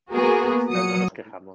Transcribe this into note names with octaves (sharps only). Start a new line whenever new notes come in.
A#3 B3 F#4 G#4 A#4
F#3 D#6 C#7